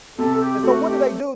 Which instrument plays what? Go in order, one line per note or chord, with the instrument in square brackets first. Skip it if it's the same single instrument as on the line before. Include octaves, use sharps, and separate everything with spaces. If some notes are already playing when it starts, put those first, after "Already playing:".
[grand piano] C3 [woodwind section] A4
[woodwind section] A4
G4
[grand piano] A3 [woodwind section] F#4
[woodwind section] G4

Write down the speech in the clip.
And so what do they do?